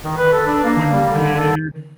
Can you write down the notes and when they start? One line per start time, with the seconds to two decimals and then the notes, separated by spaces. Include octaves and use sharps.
0.05 D#3
0.17 B4
0.32 A4
0.47 D4
0.64 A#3
0.92 G3
1.09 D3
1.37 A4